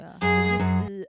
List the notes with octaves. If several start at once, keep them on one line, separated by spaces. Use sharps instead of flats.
F#2 G#4
F#2